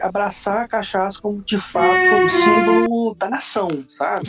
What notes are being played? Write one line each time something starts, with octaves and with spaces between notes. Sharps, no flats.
F#4
F4